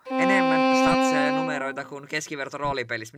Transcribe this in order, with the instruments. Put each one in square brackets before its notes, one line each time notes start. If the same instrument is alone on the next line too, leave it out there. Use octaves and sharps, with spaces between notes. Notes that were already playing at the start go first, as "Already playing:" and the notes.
[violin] C4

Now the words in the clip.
enemmän statseja ja numeroita kuin keskiverto roolipelissä.